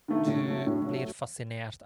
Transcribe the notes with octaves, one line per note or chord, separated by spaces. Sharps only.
D#3 A3
A2
F#3 A3
A2
F#3 A3